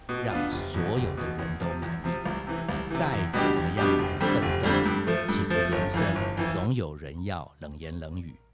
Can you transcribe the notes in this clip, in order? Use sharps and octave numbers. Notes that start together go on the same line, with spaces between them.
B2
B3 D4 F4
F1
E2 B2
F1
E2 B2
E2
C3 F3
E2
C3 F3
C2
C3 E3
C2
C3 E3
E2
B2 G3 D4 G4
E2
B2 G3 D4 G4
F1
F2 D3 G3 C4
F1
F2 D3 G3 C4
G2
F3 A3
G2
F3 A3
G1
F2 E3
G1
F2 E3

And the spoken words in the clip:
让所有的人都满意。你再怎么样子奋斗，其实人生总有人要冷言冷语，